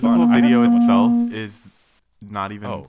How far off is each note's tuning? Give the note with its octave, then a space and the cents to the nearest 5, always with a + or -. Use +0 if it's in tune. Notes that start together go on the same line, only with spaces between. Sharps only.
A#3 +30